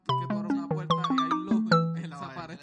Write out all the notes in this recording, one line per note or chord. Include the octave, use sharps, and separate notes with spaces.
C3 B5
G#3
C#4
D#3
E3 C6
C#6
C4
D6
D#4 D6
A3
E3 E6